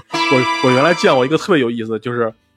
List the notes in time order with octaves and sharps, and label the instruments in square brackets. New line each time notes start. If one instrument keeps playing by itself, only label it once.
[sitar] A#3 E4 [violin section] B5 D6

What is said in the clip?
我我原来见过一个特别有意思，就是